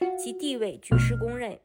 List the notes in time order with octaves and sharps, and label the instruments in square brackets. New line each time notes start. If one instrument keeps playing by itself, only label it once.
[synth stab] F4 F#4
A#1 F2 B2 A3 F6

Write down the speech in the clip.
其地位举世公认。